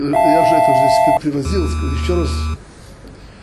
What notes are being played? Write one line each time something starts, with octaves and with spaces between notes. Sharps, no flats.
E5 F5 A5
D#2